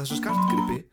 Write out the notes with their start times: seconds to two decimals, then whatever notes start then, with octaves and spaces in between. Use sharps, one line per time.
0.10 A#3 D4
0.29 F#3 B5
0.38 C6
0.48 A#3 D4 B5
0.58 A#5